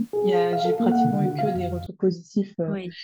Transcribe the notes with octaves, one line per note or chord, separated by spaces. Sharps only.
G#4
F5
A4
A#3
F#5
D3
F#4
F5
F2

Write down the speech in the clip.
euh, j'ai pratiquement eu que des retours positifs, euh, Oui.